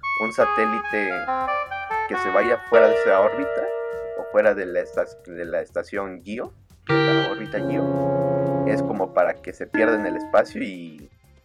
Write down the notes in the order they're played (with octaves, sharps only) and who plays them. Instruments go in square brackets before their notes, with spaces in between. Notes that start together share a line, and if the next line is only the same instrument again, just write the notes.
[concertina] C#6
G#4
G#5
F5
C4
D5
G5
A4
F#4
[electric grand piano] A#4 D5 E5
[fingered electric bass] D3 [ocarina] E4 [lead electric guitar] G4 [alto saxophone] A#4
[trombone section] F2 C#3 E3 F3 C#4
[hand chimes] D#4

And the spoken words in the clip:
un satélite que se vaya fuera de esa órbita o fuera de la, de la estación GIO, de la órbita GIO, es como para que se pierda en el espacio y